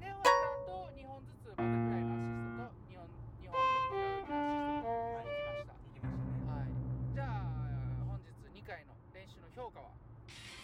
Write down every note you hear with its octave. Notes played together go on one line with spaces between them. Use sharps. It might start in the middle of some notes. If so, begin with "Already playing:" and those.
B4 C#5 A#5
A#2
C5
G4
D4
A#3
D5
B1 C3